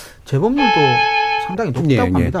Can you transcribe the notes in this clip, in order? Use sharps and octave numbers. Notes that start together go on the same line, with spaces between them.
A4 G#5